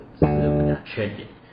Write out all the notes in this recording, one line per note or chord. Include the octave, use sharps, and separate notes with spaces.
D2 D3